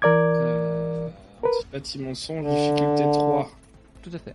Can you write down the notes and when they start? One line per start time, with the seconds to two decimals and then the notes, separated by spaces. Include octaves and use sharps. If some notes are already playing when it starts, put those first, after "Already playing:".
0.02 E3 A#4 D5 D6 G#6
1.43 A#4 B4
2.41 D3